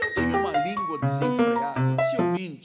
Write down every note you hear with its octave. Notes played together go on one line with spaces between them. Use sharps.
A#6
E2
G4
F5
C#6
C#3
B3
A#3
A#5
C3
E5
F3